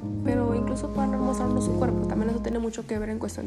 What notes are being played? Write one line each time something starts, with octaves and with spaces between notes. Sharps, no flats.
G#2
C#4
G#3
G#3
G#3
G#3
G#2
F3
G#3
G#3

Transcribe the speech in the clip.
Pero incluso por andar mostrando su cuerpo, también eso tiene mucho que ver en cuestión